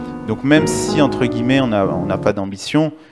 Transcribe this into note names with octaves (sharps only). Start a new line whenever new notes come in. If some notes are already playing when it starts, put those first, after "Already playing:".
Already playing: D#2 D3 F3 A#3 B3
A1 G#2 D#3 F#3 A#3 A#4
G#3 G#4
D4
D#2 C#3 F3